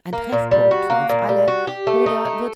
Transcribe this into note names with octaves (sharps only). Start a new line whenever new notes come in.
A#3
A#2
G3
F#4
A#3
A#2
G3
F#4
G4
A3
D#4
A3